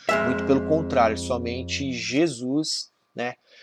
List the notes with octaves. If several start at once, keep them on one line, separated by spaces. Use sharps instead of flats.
F2 G#3 E5